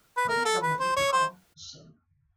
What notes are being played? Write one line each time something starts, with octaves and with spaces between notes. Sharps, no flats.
B4
A#4
A4
B4
C5
C#5
C5